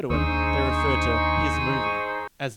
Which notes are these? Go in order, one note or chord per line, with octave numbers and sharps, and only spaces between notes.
D#2 D4 D#4 G#4 C5 C#6 D#6 E6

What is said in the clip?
to it, they refer to his movie as